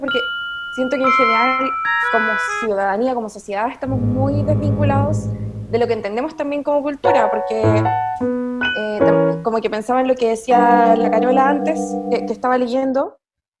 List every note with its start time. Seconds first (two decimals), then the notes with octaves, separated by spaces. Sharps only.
0.08 F6 F#7
1.04 C6 E6 D7
1.85 A#5 G#6
2.04 B4
2.48 G#4
3.87 A1 G#2
7.04 B4 C#5 F#5 A5 A#5
7.63 A2
7.85 F#5 A5
8.21 B3
8.61 F#6 D#7 F#7
9.00 E3 C#4 A#4
10.51 G3 D4 A#4 B4 F5 F#5